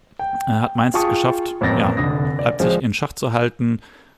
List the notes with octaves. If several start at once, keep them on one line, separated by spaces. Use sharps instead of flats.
G5
F4 G#4 G5 A5 C#6 D#6
A1 F2 A#3 A6 A#6
F1 D3 D#6 A#6
D5
F3 G#3 C4 F4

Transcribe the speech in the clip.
äh, hat Mainz es geschafft, ja, Leipzig in Schach zu halten.